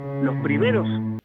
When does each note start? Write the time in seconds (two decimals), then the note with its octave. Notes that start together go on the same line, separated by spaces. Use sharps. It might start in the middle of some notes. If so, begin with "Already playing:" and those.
Already playing: C#3
0.41 A2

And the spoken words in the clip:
los primeros